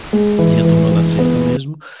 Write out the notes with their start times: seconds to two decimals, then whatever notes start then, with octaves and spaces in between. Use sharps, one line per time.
0.13 G#3
0.39 E3
0.65 E3
0.92 E3
1.19 B3